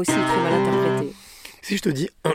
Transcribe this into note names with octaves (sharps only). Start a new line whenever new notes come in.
C3 D#4
A#4
G3
G3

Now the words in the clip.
aussi, et très mal interprétés. Si je te dis